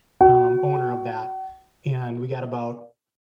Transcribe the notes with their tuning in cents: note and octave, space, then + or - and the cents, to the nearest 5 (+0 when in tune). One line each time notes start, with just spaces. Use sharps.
F#4 +0 F#5 +45